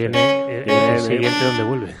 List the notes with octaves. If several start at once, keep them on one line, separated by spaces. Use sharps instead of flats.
C#4
C#4
D4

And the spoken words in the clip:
viene, el- el siguiente dónde vuelve.